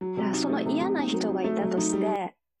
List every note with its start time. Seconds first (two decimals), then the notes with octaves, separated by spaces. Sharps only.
0.01 F#3
0.17 C3
0.33 D#4
0.49 A3
0.65 C3
0.81 C3
0.97 D#4
1.13 F#3
1.29 F#3
1.44 A3
1.61 F#3
1.77 D#4
1.93 G3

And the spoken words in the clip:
だからその嫌な人がいたとして、